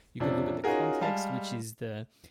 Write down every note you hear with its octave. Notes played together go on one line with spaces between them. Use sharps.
F2 C3 F3 C#4 D4
C#4 D#4 F4 F#4 G#4 A#4
G3 G#3 F5 G#5 A5